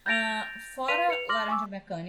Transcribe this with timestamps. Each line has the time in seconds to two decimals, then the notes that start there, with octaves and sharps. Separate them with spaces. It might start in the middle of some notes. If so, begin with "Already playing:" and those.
0.06 G6 A6 A#6 D7 F7
0.88 B4 F5 C6 B6 D#7 F7
1.08 B4 C#7 F7
1.29 C6 D6 F6 A#6 F#7
1.48 G#5 C#6 D6 E6